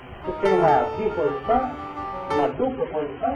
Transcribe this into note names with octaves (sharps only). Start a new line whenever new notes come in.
D#4
A#4
A4
A#4
A4
D#4
D#4
A#4
G4
G4
D4
G4
G4
F#3
D4 A4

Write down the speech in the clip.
Você tem uma biposição, uma dupla posição?